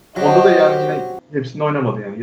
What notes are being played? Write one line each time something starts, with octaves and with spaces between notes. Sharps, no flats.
F#3 F#4 G4 C5 D#5